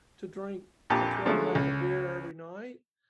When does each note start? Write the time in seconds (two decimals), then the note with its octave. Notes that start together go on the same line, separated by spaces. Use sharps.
0.90 A#1 F2 A#2 A#3 G4 A5
1.25 D3 F3 F#3 G#3 A3
1.55 C#2